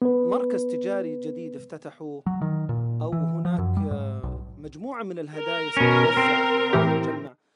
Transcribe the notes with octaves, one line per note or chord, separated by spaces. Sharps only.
B3 B4
F#3
D#3
A#2
E3
F3
F#2
G3
G#2
B1
A#4
B2 C#4
C4
A2 E3 G4